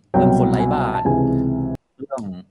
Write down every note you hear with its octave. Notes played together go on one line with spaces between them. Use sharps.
C2 B2 F#3 G5
G#5
A5
C#2 C3 E3 G#5